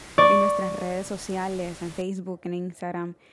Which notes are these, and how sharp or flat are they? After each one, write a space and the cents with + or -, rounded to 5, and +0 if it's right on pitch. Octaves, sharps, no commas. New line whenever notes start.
D5 +0 C#6 +0